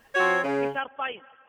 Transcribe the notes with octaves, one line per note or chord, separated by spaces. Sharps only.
F3 C4 F#4 C#5
C#3